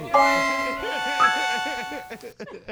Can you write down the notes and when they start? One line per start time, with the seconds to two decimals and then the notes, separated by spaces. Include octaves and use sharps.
0.14 C#4 C#5 E5 G#5 C6 D6
0.82 F#5 A5 C#6
1.20 D#6 E6 G#6